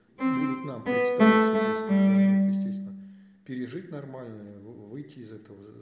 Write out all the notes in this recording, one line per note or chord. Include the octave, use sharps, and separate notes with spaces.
C4
B3
A3
A3
G3